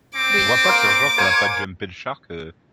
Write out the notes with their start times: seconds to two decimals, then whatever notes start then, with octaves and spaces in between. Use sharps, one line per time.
0.16 C4 D6
0.64 A#3 C5
1.18 A#3 C5 C#5 G#5